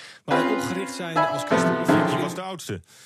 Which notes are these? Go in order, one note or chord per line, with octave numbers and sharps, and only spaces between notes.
C4 C#4 F4 G#4 B4
D4 E5 G#5 B5
A2 C3 F3 A3 B3
D3 D#3 F3 F#3 G#3 E4